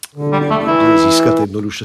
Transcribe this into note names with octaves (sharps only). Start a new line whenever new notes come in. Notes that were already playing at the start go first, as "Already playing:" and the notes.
D3
G3
A3
E3 E4